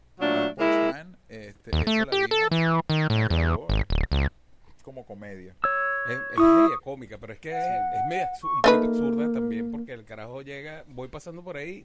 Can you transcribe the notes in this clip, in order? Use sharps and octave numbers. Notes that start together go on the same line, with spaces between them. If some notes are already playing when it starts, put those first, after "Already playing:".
A#2 F#3 A3 D4
G#3 A#3 E4
D#2
A3
G4
A4
E3
D#3
A2
E2
G#1
D1
C#2
C#5 E6
E4 C#6 D#6
F#5
C#6
A3 A#3 D#4 B4